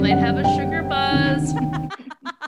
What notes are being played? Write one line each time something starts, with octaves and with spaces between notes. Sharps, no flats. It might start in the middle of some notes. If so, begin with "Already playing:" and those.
Already playing: F#2 D3 G3 C4
F#5
G5
D2 C3 D#3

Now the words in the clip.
Might have a sugar buzz.